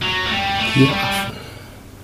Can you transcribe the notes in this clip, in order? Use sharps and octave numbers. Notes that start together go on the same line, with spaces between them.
F#3
A3
G3
A3
G3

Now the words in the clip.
Gieraffen.